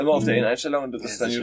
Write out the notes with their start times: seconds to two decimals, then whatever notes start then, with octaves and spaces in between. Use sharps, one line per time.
0.12 G3
0.16 E4
0.19 B2
0.22 A3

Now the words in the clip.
immer auf der einen Einstellung und das Ja, ist dann sicher.